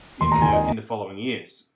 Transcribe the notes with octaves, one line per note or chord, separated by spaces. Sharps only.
D#2 C6
A#5
D#3 G#5
D#5